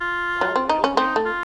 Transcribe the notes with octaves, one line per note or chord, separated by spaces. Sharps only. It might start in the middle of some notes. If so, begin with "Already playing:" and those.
Already playing: F4
F#3
C4
D#4
C#4
C4 D#4
A3
F4